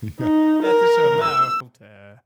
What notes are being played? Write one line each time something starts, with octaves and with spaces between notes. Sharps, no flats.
D#4
A#4
E6